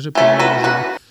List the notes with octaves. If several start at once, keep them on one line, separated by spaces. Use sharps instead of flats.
E3 A3 C#4
F#4 B4
F#4 B4